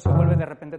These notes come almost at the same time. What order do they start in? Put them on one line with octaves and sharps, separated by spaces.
F#2 C#3 E3